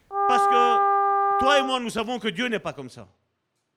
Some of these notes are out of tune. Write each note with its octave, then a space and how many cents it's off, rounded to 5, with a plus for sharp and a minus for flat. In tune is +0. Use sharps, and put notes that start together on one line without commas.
G4 +30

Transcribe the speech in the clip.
parce que toi et moi, nous savons que Dieu n'est pas comme ça.